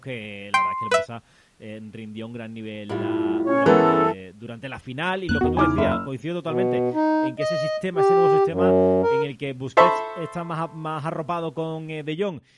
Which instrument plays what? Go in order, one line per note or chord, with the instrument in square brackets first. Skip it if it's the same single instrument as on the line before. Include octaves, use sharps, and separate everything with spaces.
[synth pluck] G5 [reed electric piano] C6
[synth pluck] B4 E5
[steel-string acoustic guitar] A2 G3 F4
[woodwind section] C#4 C#5
[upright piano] E3 B3 [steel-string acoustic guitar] G#3 C#4 A#4 [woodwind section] E4 A4
[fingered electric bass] F2 A#3 [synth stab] F#6
[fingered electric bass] E2 B3 [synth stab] D#3 F#4
[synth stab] C#3 D#4 E4 [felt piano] G#5 D6 F6
[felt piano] F#1 E5
E6
[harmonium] B2
D#4
D#5
G4
F#2
A#4
[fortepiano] A4 C5 E5 A5 B5 C#6